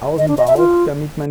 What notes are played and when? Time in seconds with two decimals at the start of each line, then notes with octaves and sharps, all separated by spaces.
0.18 D#5
0.28 D4
0.38 D#5
0.47 E5
0.57 F4